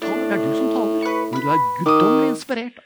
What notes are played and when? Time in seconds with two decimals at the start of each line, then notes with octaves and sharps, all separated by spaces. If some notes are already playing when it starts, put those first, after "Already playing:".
0.02 A2 D4
1.02 B4 C#6
1.33 B4 B5
1.86 D#3 D6 D#6